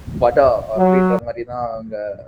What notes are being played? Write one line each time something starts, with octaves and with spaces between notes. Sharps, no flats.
F#3